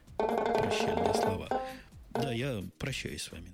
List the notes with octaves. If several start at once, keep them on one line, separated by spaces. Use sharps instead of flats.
A3
A#3
A3
A#3
A3
A#3
A3
A#3
A3
A#3
A3
A#3
A3
C4
A#3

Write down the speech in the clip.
прощальные слова. Да, я прощаюсь с вами.